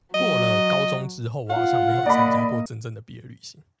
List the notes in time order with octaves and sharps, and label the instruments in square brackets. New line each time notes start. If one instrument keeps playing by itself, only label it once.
[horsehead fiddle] F#3 [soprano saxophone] D#5
[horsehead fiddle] F4 F5 [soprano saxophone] F#5
[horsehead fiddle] A#3 D#5 [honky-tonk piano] D5 B5